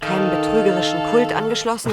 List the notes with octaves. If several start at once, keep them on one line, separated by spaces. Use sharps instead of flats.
D#3 A4 F5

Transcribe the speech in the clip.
keinem betrügerischen Kult angeschlossen,